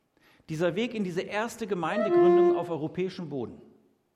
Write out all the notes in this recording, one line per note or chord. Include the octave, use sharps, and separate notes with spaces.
D#5
E5
F4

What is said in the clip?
dieser Weg in diese erste Gemeindegründung auf europäischem Boden,